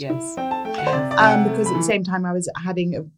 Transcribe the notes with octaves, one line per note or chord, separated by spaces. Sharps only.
E4
C4 G5
A5
A3 G5
F#5
C5
C3 D5
D5
C3 G5
F#5
A3
B5
E3